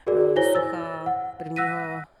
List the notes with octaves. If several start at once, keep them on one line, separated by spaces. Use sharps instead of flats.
F#4 G#4 A#4 D5
E4 C5 C#5 G#5 A#6 G7
E6 A6
F#5
F#5 E6 F#6 A#6 B6 D#7